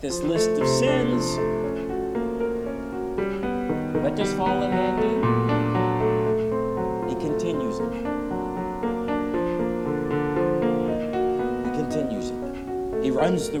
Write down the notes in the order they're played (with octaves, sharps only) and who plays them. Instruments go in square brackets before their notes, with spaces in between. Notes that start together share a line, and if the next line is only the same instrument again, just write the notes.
[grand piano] F3
A3
C3
D4
F3
A3
C#4
F#4
A#3
A#4
C#4
F#4
G3
B3
D#3
D#3
G3
B3
F#3
A3
A#2
D4
F#3
A3
A3
C4
F#3
F4
A3
C4
A#3
D4
F#3
F#3
A#3
D4
F3
A#3
D3
D3
F3
A#3
D#4
F#4
B3
B3
D#4
F#4
C#4
F#4
A3
A#4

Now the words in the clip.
this list of sins, what does fallen man do? He continues in them. He continues in them. He runs the